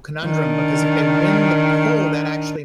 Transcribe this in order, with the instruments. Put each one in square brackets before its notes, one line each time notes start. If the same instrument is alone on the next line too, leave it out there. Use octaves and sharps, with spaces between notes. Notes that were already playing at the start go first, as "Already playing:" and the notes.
[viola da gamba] D#3 D4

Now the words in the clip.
conundrum because if they win the poll, that actually